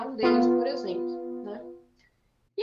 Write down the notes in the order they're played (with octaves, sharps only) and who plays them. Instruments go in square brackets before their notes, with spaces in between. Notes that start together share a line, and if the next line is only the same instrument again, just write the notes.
[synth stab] B3 F4